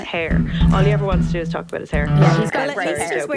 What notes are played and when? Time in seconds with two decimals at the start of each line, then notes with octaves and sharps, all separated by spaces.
0.31 E3
0.61 E3
0.72 D3
1.12 E3
1.94 E3
2.07 D3
2.21 E3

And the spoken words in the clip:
his hair, all he ever wants to do is talk about his hair. Yeah, he's got great hair.